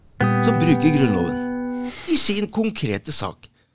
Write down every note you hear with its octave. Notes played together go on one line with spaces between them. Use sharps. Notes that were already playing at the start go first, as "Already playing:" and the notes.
A#2 G3 B3 G4 D#6